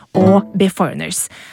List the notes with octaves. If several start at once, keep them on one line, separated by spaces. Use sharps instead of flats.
E3
G#2
G3